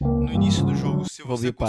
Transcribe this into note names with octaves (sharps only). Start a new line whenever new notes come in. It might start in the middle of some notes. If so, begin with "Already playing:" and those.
C#2 A#3
G2 E3 G3
G#2 C#3 F3
D3 F#3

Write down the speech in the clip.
No início do jogo, se Vou você bipar.